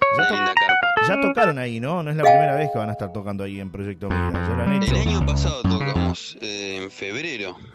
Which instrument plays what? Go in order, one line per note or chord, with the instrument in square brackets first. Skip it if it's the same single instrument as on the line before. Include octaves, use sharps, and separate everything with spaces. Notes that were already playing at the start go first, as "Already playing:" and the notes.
[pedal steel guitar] C#5
F#5
F#4
A#5
F#5
F5
A4
C#4
A4
[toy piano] G#4 D#5 F5 G5 A5
[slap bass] F2
F2
G3
C2
E2
C#2
F#2
C#3
F2